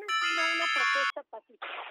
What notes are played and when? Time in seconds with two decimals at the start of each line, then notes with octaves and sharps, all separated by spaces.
0.08 E6 A6 D7 F#7
0.21 D#6 F6 C7 D#7 E7
0.37 D#6 E6 G#6 C7 C#7 F7
0.61 D#6 A6 C#7 G7
0.75 C#6 F#6 A6 D7
0.93 F#6 C7